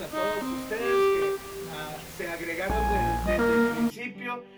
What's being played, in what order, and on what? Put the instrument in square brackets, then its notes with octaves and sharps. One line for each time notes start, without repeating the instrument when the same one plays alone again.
[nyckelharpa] D#4
C4
G4
[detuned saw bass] A#1 [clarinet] G#5
[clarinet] D#5
[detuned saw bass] A#3 [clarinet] A#4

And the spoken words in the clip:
a todos ustedes que ah, se agregaron de- desde el principio,